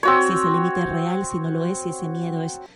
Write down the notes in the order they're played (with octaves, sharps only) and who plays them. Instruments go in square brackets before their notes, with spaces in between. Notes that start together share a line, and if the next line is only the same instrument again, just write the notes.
[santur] C4 F#4 C#5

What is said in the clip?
si ese límite es real, si no lo es, si ese miedo es